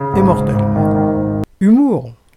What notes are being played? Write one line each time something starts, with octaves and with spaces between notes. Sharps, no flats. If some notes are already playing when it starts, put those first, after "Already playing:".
Already playing: C#3
G#1
G#1
G#1
D#3
D#3
G#1